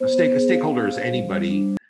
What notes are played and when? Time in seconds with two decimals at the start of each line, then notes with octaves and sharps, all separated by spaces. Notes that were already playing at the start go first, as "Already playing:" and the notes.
Already playing: B3 C5
0.13 B3
0.33 G#4
0.52 F5
0.72 D4
0.92 C5
1.11 G3
1.31 G3
1.51 D4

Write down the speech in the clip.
A, stake, a stakeholder is anybody